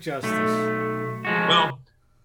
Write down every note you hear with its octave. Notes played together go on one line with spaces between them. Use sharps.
B1 A3
F3 G#3 F#4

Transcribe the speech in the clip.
justice well